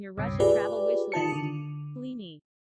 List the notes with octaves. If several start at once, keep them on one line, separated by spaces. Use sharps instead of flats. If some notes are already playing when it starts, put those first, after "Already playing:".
C#2 G2 B2
F4 G4 G#4 B4 D5
D#3 F4 A5 C#7
D3